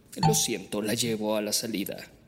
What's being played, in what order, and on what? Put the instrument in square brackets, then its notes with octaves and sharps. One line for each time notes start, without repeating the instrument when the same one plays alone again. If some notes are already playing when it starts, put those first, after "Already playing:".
[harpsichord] G5 A5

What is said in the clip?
Lo siento, la llevo a la salida